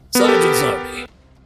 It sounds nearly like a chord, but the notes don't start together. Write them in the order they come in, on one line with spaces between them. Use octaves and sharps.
B3 A#4 A4 G4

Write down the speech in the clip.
Sergeant Sardi.